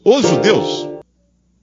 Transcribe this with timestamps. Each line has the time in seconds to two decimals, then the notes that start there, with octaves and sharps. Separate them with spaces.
0.23 D3 D#3 F4 G4 A#4 C5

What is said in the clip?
Os judeus.